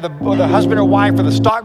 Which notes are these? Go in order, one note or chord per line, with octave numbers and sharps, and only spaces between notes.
A1
F3
A1
A2